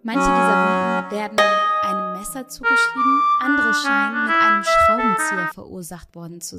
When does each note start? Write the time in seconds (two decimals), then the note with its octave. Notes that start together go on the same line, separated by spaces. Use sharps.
0.14 F#3 C#4
1.38 D#5 G#5
2.64 A#4
2.98 D6
3.44 D4
3.84 C#4
4.13 D4
4.28 E4
4.67 E5
4.98 A4
5.19 D#4
5.37 D#4